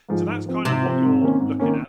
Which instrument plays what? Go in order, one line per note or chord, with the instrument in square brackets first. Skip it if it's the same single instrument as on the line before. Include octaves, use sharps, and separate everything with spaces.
[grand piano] G#2 F3 G#3
G#2
F3 C4
[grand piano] G#2 [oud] C3
[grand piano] F3 C4
G#2
D#3 A#3 C#4
G#2
D#3 A#3 C#4